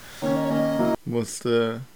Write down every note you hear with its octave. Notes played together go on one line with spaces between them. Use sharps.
D#3 A#3 C#4 C#5
D#5
C#5
D#3 A#3 C#4 D#5
F#3 A#3 E4